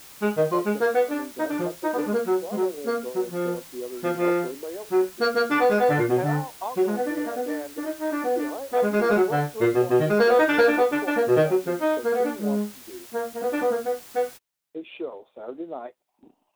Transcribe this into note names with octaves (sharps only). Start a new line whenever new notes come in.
G#3
D#3
F3
G#3
A#3
B3
D4
D#4
D4
F3
D#4
B3
D4
G#3
A#3
F#3
G#3
F#3
A#3
F#3
F3
F3
F3
F#3
A#3
A#3
D4
B3
G#3
B3
D3
A#2
B2
D3
F#3
G#3
B3
D4
D4
A#3
B3
D4
D4
D#4
D#4
D4
B3
D4
B3
G#3
G#3
A#3
G#3
F#3
D3
A#2
B2
B2
D#3
G#3
A#3
B3
D#4
D4
A#3
D4
B3
D4
D4
A#3
B2
D#3
F#3
F3
D#4
A#3
B3
D4
G#3
A#3
A#3
B3
D4
B3
A#3
B3
B3